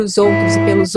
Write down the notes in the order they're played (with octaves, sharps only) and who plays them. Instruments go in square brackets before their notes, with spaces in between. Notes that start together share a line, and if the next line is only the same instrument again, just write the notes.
[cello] G#2 E4